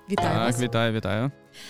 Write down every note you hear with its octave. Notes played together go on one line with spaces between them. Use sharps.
G#2 F3
A#2
A#2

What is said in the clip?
Вітаю так, вас. вітаю, вітаю.